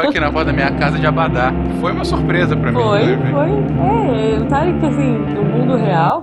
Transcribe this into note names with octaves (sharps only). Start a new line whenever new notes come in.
C2
C3 D#3
F3
C2 D#3
C3
C2 F3
C2
C2
F3
C2 D#3
A#2
A#2
C3 D#3
C3
D2
C3
C3
D2
D2
D3
D3
D3
D#3
D3 F3
D3